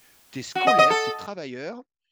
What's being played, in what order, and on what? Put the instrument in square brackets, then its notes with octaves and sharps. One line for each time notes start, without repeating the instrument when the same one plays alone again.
[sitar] F#4
D#5
D#5
A4